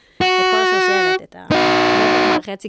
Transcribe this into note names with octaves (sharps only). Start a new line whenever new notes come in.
F#4
D#4 F#4